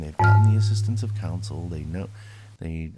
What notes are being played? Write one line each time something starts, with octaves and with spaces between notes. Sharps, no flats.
G#2 F6